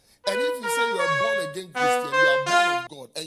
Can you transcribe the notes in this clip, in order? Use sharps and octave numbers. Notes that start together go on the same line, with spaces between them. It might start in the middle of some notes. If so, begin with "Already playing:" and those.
B4
A#4
C#5
B3
C5
F4